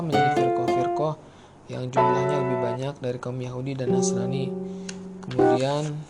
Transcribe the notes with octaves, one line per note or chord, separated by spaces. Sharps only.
D3 D5 F#5
F4
F4
F#3 F#4 A4 E5 A5 B5
F#3 G4
D#4 F4 G4 F#5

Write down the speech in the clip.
menjadi firqah-firqah yang jumlahnya lebih banyak dari kaum Yahudi dan Nasrani kemudian